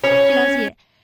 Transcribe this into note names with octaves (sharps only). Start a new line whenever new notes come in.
C#4